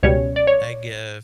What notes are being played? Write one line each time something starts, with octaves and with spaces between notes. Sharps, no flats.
C#2 B2 G3 C#4 C#5
D5
C#5